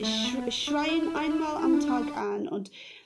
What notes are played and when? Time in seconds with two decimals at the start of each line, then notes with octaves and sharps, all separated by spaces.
0.03 A3
0.24 B3
0.67 D4
0.88 E4
1.03 E4
1.16 D4
1.30 E4
1.59 E4
1.73 D4
1.88 D4
2.02 D4